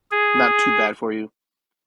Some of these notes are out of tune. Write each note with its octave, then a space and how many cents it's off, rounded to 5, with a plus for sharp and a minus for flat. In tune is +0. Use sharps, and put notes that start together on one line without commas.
G#4 +0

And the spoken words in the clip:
not too bad for you.